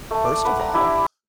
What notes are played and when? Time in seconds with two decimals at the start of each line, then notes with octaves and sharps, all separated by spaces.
0.11 A3 A5
0.25 D5
0.45 B4 F#5
0.60 A#5
0.73 D4 E4 G4 E5